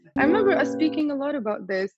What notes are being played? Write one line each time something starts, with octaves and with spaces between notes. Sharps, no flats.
A#3 C#4 G4 B4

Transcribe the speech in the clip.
i remember us speaking a lot about this.